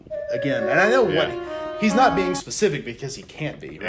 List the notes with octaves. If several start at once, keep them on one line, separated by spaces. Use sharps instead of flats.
D#5
D5
D5
C#5
F#4 D5
F4
D#4
C#4